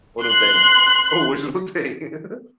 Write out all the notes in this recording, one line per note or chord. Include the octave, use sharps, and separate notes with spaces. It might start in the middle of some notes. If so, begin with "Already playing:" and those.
C6 F#6